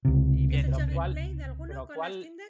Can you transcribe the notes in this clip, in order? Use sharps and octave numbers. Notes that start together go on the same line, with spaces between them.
C#2 C3